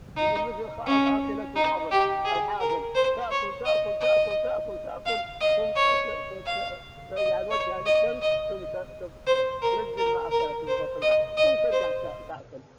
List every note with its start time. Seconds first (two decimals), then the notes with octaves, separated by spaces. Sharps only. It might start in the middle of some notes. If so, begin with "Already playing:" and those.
0.16 D#4
0.86 C#4
1.56 D#4
1.91 G4
2.25 G#4
2.60 A#4
2.95 C5
3.31 C#5
3.65 D#5
4.00 D#5
5.06 F5
5.41 D#5
5.76 C#5
6.46 F5
7.16 D#5
7.51 C#5
7.86 D#5
8.22 D#5
9.27 C5
9.62 A#4
9.97 A#4
10.31 A#4
10.67 C5
11.02 D#5
11.37 D#5
11.72 C5